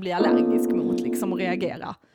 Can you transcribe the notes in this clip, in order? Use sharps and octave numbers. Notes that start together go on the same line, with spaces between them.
A#3 B3 C#4 D#4 F4 A4